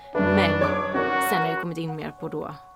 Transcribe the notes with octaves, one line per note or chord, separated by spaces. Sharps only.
F#2 D4 B4
C#5 D6
C#4 F#4 A#4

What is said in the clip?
Men sen har jag kommit in mer på då